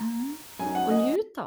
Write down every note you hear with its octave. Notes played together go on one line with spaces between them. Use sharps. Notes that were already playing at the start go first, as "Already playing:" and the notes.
Already playing: A#5
F#2 F#3 D#4 G#5
F#5
D#5